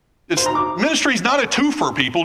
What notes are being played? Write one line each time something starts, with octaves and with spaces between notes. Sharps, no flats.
C5
A#5
D6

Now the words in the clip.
it's ministry's not a two for people.